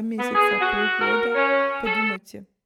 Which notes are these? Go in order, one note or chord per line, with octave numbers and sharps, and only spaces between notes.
B3
G#4
F#4
A#4
C#4
A4